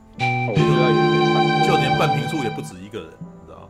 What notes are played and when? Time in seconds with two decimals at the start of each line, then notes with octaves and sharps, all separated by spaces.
0.20 B2 G5
0.56 D3 D#3 A3 F4 G5